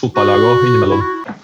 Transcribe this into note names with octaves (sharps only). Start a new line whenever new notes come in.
F#4
E4
F#4